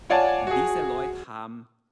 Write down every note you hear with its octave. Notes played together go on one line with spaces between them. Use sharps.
F4 C#5 D5 F#5 G#5 A5
F#4 G#4